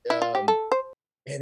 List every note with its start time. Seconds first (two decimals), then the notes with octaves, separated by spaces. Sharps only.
0.10 E4
0.22 F4
0.35 G4
0.48 A4
0.72 C5